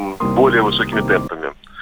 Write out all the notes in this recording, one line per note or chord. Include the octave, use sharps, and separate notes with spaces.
C2 C3 D#3 G3 A#3 C6 D#6
C2 C3 D#3 G3 A#3 A#5 D6
D6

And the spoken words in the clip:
более высокими темпами,